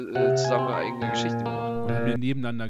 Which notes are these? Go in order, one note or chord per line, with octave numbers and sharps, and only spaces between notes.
C3 F#5
G#5
C4
A#5
A#2 G#5
A#3
A#2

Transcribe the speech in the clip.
äh, zusammen eigene Geschichten gemacht. Man hat mehr nebeneinander